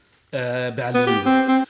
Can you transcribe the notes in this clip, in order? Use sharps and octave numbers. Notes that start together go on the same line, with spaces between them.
B3
G4
C4
C4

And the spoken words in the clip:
Äh, Berlin.